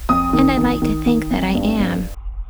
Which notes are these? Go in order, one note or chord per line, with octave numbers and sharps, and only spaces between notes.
F2 D#6
D#3
D#3
D#3
D#3
F2
G2
G2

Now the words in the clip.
and I'd like to think that I am,